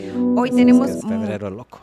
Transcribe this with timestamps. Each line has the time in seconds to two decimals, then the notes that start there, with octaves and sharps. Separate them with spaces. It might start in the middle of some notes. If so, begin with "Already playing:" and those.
Already playing: G2 F#3
0.12 B3
0.48 E2 B2 F#3 B3